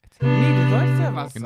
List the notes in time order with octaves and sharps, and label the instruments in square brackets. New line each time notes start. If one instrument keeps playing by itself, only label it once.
[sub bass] C3 [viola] B3 D4